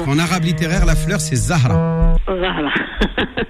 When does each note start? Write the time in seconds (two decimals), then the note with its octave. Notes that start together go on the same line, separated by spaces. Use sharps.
0.23 D#3
1.68 E3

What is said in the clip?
qu'en arabe littéraire, la fleur, c'est Zahra. Voilà.